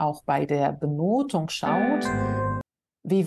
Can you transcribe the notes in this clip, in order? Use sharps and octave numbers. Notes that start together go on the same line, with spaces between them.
G#3 A3 B3 G4 D5
G#1 F#2 C5